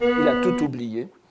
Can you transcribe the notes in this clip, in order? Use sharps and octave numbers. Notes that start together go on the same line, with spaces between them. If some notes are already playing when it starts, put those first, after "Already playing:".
B3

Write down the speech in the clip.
il a tout oublié.